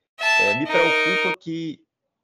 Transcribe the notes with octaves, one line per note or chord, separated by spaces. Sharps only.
E5 A5
D#4 A#4